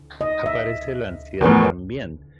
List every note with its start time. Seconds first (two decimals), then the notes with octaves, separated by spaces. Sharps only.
0.21 D#5
0.46 E5
1.41 E2 A2 F3 A#4 B4